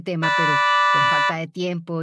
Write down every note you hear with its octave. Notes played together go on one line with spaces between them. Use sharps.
D5 B5 D6 E6 F#6